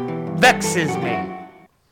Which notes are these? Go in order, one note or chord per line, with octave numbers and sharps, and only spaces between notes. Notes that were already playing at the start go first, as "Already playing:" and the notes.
Already playing: B2 G4
E3
G2
G2 A4
E3 A4
F#2
F#4
G4
F#2 F4
F#4
E4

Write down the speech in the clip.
vexes me.